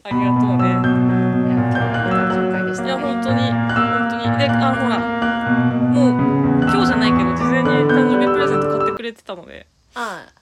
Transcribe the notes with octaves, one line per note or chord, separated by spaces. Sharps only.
B2 B5
B2
F#3 E6
B2 G6
F#3
B2
A#2
G6
A#3
F#6
F#3
E6
F#3 F#6
F#3
A#3
A#3
A#2
A#3
F#6
A#3 E6
A#3
A#2
A#3 F#6
A#3
A#3
A#3 F#6
B2
B2
B3
C#3
E2
F#6
E2 E6
E2
C#6
E3
B3 D6
D3 F#6
B3 G6
G3 F#6
E6
D3 D6
E6
G3
E6